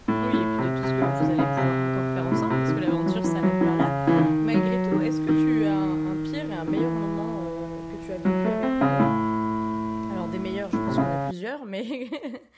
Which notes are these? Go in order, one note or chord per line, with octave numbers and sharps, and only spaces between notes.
A2
A2
C3
C3
C#3
D#3
C#3
C3
A2
C3
D#3
E3
F#3
E3
F#3
E3
C#3
E3
D#3
F#3
D#3
D#3
D#3
E3
F#3
A3
C4
C#3
A2
A2
C3
C#3